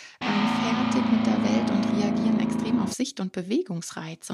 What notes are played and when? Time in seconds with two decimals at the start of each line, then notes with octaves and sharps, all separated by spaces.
0.22 E2 A2